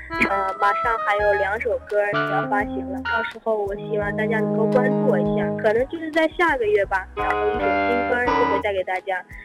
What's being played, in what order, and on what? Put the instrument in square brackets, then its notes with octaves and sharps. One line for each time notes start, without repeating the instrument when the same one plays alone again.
[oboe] E4
E5
E5
D#5
G#5
[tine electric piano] D3 E5 D6 F6 F#6
C4
A#5 F6 F#6
[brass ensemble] D#3 G#3
[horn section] G#2 G#3 G#4 F#5
G2 G3 D4 F5
F#2 D3 D#3 B5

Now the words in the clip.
呃，马上还有两首歌要发行了，到时候我希望大家能够关注我一下，可能就是在下个月吧。然后一首新歌就会带给大家。